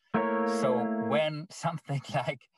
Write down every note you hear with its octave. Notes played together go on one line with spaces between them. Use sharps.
A3 A#3 E4 A#4 C#5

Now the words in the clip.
So when something like